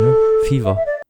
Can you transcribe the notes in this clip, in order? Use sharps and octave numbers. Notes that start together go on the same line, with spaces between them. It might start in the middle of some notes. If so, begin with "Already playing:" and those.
Already playing: A4
E5
E5
D5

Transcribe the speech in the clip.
ne? Fever.